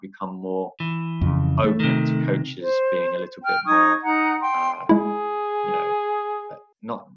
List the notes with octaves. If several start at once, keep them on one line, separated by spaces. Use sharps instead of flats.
E3
F2 C#3
A3
C3 D#3
C5
G5 F6
D#4 C#6 D#6 G#6
D#4 F#5 A#5
G5 C6
G#3 E4 G#4